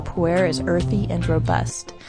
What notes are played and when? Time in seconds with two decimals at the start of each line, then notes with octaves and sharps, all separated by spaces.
0.16 C3
0.89 A#1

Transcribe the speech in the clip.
pu'er is earthy and robust.